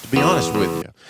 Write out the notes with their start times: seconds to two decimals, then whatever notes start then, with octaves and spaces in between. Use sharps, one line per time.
0.16 E2 B3
0.55 E2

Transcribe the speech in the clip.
To be honest with you,